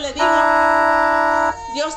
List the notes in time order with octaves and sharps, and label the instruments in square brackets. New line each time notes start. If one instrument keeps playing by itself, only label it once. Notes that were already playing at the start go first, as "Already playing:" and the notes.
[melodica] D4 E4 A#5